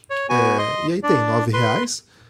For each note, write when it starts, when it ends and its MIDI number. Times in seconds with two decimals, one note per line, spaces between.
0.10 0.27 73
0.29 0.58 59
0.29 0.58 66
0.29 0.58 80
0.58 0.87 75
0.58 0.87 84
1.03 1.44 62
1.03 1.44 74
1.53 1.83 71
1.53 1.83 84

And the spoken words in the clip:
É, e aí tem R$ reais